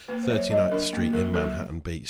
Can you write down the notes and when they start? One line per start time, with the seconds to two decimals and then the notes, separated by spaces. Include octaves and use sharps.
0.08 A#3 B4
0.23 C5
0.29 F#3 C#5
0.50 F#3 D#5
0.71 D4 A#4
0.93 A#3
1.13 F#3 A#4
1.34 F#3 A4